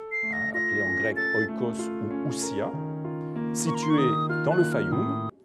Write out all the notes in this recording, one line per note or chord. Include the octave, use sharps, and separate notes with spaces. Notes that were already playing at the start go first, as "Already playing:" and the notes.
Already playing: A4
C7
A3
A#6
F4 A#6
C#4
A4 A6
A3
F4
C#4
A#4
D#3
F4
A#3
A#4 C#6
A#5
C6
C#6
D#3 D#6
F4 F6
F#6
A#3
F6
A2 D#6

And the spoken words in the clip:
Hein, appelé en grec oikos ou oussia, situé dans le Fayoum